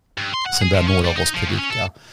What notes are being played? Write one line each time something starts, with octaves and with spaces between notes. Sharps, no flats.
G2
C6
F#5
G#4
F3
C#4
G3
D#4
F3
D2
C#4
A4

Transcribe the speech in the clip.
Sen började några av oss predika.